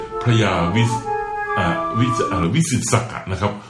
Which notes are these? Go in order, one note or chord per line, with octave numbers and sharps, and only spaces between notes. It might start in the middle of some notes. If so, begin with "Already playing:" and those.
Already playing: A4
F4 E6
C#4
C#6
D6
A4 A#5
A5
G#4 G#5
G#5
G#4
D6
E4
E4
D4